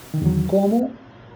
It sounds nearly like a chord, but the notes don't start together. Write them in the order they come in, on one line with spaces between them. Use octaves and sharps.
D#3 D3 E2 F#3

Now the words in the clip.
como